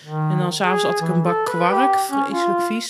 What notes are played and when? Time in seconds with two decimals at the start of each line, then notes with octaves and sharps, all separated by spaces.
0.04 D#3
0.61 G#4
1.01 E3
1.23 A4
1.47 B4
1.71 G4
2.12 C#4
2.31 F4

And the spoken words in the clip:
En dan s'avonds at ik een bak kwark, vreselijk vies.